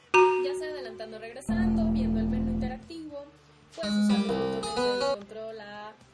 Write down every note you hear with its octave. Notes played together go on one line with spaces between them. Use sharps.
F#4 A#5
E1 A3
G#3
G3
C2
G#4
B3
C#4